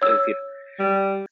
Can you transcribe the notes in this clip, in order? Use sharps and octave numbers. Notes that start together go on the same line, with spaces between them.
C#5 E6
G3